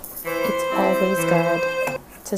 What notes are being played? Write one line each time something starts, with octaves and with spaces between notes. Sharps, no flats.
E3 C5
G3 C4 E4
E3